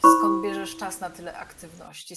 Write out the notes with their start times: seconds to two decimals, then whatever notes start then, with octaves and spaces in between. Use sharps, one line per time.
0.04 E4 C5 B5 C#6